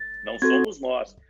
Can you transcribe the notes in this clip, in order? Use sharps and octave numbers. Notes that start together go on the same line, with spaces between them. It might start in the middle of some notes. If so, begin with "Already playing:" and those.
Already playing: A6
C4 F#4 A4 G#6